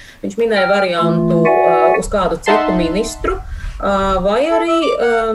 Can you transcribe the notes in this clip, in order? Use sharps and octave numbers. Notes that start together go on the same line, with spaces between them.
G5 F6
E3 A3 F4
F#4 D5 E5 F#5 G#5
D#4 E5 F#5 A5 C6
A4
E5
D6
F#5